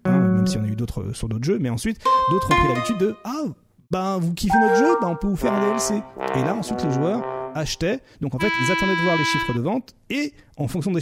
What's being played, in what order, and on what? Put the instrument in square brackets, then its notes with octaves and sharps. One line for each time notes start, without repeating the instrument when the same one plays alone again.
[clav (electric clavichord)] F#3
[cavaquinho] C5
F4
D#5
[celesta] G5 A#5 G6
[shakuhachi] A#4
[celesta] A#5 D6
[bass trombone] C3
C2
B2
C3
[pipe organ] E4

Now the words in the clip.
hein, même si on a eu d'autres euh, sur d'autres jeux. Mais ensuite, d'autres ont pris l'habitude de ah ben vous kiffez notre jeu, ben on peut vous faire un DLC. Et là ensuite les joueurs achetaient. Donc en fait, ils attendaient de voir les chiffres de vente et en fonction des